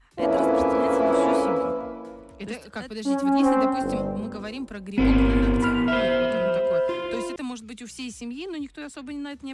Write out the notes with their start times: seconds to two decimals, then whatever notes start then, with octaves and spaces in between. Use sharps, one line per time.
0.19 F2 A#3 C#4 E4 B4
3.05 C#4
3.41 C4
3.80 G1
4.98 G1 B3 C4 E4 A#4
5.62 B5 F6
5.88 C5 E5
6.89 F4